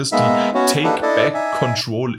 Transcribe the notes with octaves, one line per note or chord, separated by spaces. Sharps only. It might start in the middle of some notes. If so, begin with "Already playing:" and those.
G#3 A#3 B3 D#4 E5
B3 C#4 F#4 C#5
A#3 D4 D#4 G4 A4 B4
D4 E4 A4 D5 D#5
D#4 E5 G#5